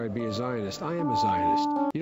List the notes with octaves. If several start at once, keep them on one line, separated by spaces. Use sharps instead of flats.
D5
D4
D4
C#4